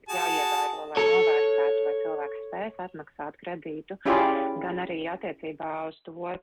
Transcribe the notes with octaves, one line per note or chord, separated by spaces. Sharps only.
F#4 G#4 A5
A4 C#5
C#4 E4 F4 G4 G#4 D5